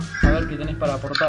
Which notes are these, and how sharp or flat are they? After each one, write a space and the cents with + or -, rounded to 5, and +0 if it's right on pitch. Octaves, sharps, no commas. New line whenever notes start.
E4 -5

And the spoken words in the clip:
a ver qué tenés para aportar.